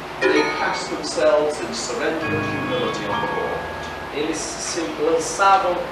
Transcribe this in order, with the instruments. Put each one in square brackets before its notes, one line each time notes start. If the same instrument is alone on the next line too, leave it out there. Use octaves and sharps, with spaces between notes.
[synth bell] D#4 F#4 G4 C5 A#6
A5 A#5 D#6 C#7
[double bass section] G#2 C3 D#3 [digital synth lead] C#6 [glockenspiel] G#6 D#7
[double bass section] E2 [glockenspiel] A5 G#6 [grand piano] A#5 D6 G7